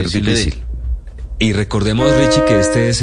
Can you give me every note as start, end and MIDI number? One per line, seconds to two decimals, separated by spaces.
1.99 2.87 63
1.99 2.89 72